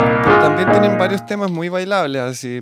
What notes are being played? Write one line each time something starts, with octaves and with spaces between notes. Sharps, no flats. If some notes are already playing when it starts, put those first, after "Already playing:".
Already playing: C2 A#2 A#3 D#4
G#2 G#3 F4
A#2 G#3 D#4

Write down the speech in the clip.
Pero también tienen varios temas muy bailables, así.